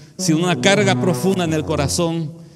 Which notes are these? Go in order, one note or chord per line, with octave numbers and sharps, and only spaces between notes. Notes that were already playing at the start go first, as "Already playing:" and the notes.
F#3
F3
D#3
D3
B2
D3
B2
B2
A#2
F#2
F2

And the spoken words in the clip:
sino una carga profunda en el corazón,